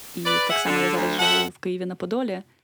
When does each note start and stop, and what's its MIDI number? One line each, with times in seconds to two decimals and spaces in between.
0.24 0.46 71
0.24 0.46 74
0.49 0.62 68
0.49 0.62 76
0.49 0.62 78
0.66 0.94 50
0.95 1.14 38
1.20 1.42 41
1.20 1.42 69
1.20 1.42 76
1.20 1.42 78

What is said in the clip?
І так само я зараз живу в Києві на Подолі.